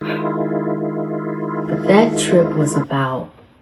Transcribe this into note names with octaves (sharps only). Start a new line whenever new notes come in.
D#3 G#3 E4 F4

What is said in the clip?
But that trip was about